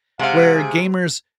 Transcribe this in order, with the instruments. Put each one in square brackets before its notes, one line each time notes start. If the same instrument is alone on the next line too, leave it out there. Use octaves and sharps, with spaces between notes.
[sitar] C3 [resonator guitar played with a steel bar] G#3 F5 [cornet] F#5
[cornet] G#4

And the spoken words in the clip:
where gamers